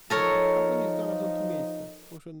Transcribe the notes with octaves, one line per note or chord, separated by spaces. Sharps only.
F3 D#4 A4 A#4 C#5